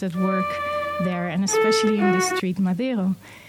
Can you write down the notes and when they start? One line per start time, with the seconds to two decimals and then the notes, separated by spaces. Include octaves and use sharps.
0.19 D5
1.50 A4
2.00 F#4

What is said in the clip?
that work there, and especially in this street, Madero.